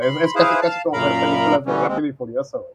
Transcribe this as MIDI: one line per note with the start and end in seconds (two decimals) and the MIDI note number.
0.02 0.35 83
0.02 0.35 84
0.35 0.60 64
0.35 0.60 68
0.35 0.60 71
0.35 0.60 72
0.35 0.60 77
0.61 0.82 77
0.61 0.82 81
0.93 1.55 42
0.93 1.55 46
0.93 1.55 70
0.93 1.55 77
0.93 1.55 82
0.93 1.55 83
1.66 1.87 50
1.66 1.87 52
1.66 1.87 55
1.66 1.87 61
1.88 1.98 39
1.88 1.98 56
1.88 1.98 60